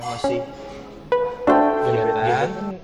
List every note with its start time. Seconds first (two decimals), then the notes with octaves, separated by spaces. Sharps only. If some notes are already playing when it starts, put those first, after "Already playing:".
0.24 C#4
1.12 B4
1.47 A3 D4 F#4 C5 G5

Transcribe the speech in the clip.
masih Gebetan. gebet gebet kan